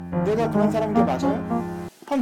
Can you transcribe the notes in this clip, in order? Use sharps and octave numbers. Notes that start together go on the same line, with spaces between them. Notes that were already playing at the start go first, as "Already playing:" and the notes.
Already playing: F2
G#1 F3
D#3
G#3
G#2
F2 A#3
G#3 C#4
F3 A#3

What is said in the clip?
내가 그런 사람인 게 맞아요? 한